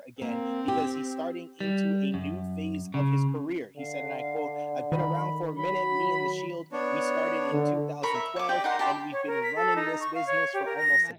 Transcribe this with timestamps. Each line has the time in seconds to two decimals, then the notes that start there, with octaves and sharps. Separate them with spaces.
0.22 A#3 C4
0.68 G4
1.60 G3
2.14 F#2
2.94 C#3
3.77 D3 F5
4.92 D#3 B5
5.57 F#3 B5
6.72 B3 D4 C#5
7.52 D3
8.03 A#4 C#5 B5
8.15 E5
8.36 C#5 D6
8.49 G4 D5 D#5 G5
8.64 D#4 A#4 F#5 C6
8.79 G4 A5 B5 C6
9.12 C#5
9.27 A#4
9.43 B6
9.55 A4
9.76 D#4
10.00 C#6
10.14 F5
10.27 C#5
10.53 G4
10.65 A#4
10.77 A#6